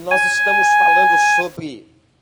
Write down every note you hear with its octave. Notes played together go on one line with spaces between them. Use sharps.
G#5